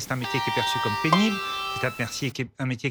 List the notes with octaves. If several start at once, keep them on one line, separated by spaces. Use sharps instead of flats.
G4 A#5
C6 E6